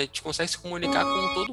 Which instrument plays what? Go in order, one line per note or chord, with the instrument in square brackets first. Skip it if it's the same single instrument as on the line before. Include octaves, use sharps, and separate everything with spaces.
[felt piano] C#4 [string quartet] C#6 D#6